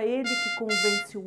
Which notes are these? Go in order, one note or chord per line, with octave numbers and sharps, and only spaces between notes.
F5
F5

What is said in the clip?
Ele que convence o